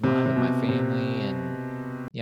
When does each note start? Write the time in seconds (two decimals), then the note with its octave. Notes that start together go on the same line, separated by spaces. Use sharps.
0.04 C3
0.26 C3
0.36 B2
0.69 C3